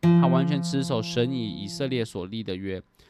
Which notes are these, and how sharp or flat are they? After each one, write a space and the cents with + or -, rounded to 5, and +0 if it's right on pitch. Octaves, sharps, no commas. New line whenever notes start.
F3 -35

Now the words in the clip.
他完全持守神以以色列所立的约，